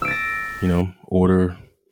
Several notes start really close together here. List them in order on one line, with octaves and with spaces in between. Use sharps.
E6 D7 A6 A#6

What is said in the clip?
you know order